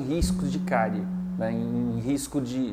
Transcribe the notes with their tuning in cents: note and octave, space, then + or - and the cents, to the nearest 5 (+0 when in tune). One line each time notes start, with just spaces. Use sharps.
F#3 -20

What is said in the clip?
risco de cárie, né, em risco de,